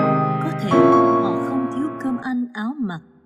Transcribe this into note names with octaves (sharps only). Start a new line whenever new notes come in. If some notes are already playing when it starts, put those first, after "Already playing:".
Already playing: C3 D#3 G#3 D#6
A#2 F3 A#3 C#4 E4 C#6
C#6